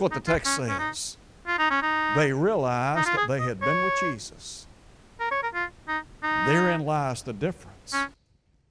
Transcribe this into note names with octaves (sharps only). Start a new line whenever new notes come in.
D#4
F4
C#4
C#4
D#4
F4
D#4
C#4
D#4
D#4
F4
G#4
D#5
C#5
A#4
C#5
A#4
F4
D#4
D#4
C#4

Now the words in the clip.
what the text says they realized that they had been with Jesus. Therein lies the difference.